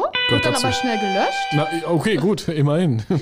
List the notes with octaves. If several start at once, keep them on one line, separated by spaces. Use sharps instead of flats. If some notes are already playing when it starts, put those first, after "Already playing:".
B4
G5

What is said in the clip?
Gehört Wird dann dazu. aber schnell gelöscht. Na, okay, gut, immerhin.